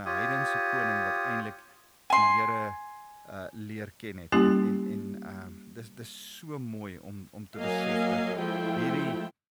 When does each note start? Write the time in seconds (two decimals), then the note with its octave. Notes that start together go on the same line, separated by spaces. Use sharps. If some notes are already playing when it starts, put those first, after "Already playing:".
0.06 F4 G4 C#5 D#6
2.10 G#5 C6
4.32 G3 A#3 C#4 E4 G4 G#5
7.58 F#3 A#3 D#5 F5 G#5
8.37 F3 G#3 A3 E4 G5